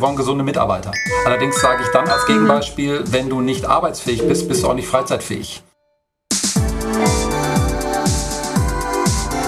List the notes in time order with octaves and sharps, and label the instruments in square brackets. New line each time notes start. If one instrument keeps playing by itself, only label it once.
[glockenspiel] A6 B6 C#7
[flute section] B4
[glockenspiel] E6 G#6
B5 D#6 F#6
[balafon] G4
F3 D#4 F4 A4 A#4
F#4
C#6
[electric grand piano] D4 A#5 [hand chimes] A4 B4 [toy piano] E5 F#5 B5 [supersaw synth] D6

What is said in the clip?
wollen gesunde Mitarbeiter. Allerdings sage ich dann als Gegenbeispiel, mhm. wenn du nicht arbeitsfähig bist, bist du auch nicht freizeitfähig.